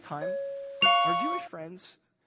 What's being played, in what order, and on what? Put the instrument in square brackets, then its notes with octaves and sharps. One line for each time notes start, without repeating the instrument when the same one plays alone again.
[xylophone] C#5
[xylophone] F5 F#6 C#7 [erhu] C#6 [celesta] F7